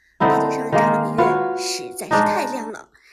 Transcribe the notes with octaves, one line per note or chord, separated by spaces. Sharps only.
D3 C4 D#4 E4
D#3 G#3 A#3
F4 F#4 B4 C#5
G#3 D4 D#4